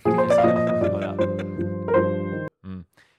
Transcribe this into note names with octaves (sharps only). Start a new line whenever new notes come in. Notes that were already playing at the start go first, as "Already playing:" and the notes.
A#2 F3 G#4
C5
D5
F5
A#2 F3 D#5
D#5
D#5
G2 F3 D5
G2 F3 C5
G2 F3
A#4
G2 F3 C5
D#3